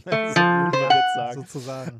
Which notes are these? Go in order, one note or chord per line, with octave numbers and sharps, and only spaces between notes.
A3
F3
C5
F#5